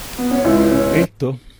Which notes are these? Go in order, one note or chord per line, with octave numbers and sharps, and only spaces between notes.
B3
C#4
C#2 E4
C#4